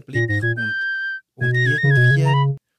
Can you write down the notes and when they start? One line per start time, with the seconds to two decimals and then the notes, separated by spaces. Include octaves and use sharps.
0.15 A#2 A#6
0.29 G#2 A#6
0.42 A#2 G#6
0.57 G6
1.41 B2 G#6
1.53 A#6
1.66 G#6
1.78 A#6
1.83 C#3
1.91 G#6
1.97 B2
2.11 C#3
2.25 A#5
2.34 B5